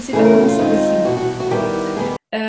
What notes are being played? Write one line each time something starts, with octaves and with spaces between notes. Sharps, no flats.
C#3 E3 A3 C#4 G#4
A#4
F#4
F4
D#3 G#3 C4 D#4
E2 B2 G3 F#4
F#4
F#4
D#3 G3 B3 E4 G4
D#3 G3 B3 G#4